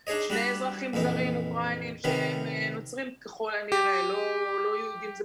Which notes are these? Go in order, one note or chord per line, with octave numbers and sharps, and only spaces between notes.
D4 D#4 G#4 C#5 D#5
G3 D4 F#4 G4
A#1 F2 E3 D#4
C3 D#3 B3 C#4
G4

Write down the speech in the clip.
שני אזרחים זרים אוקראינים שהם אה, נוצרים ככל הנראה, לא, לא יהודים זה